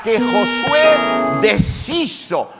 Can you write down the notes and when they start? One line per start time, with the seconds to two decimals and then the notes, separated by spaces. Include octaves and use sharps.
0.18 B3 A#4
0.83 C#3 E3 A3 C#4 G#4 E5